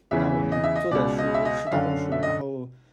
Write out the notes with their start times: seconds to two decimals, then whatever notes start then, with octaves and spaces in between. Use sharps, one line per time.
0.11 E2 C#3 E3 E5
0.52 D#5
0.64 E5
0.76 D#5
0.91 C#2 B2 D5
1.18 D#5
1.34 E5
1.45 D#5
1.67 E5
1.71 F#2 D3 F5
2.12 E5
2.23 D#5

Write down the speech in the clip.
那我们做的书是大众书，然后，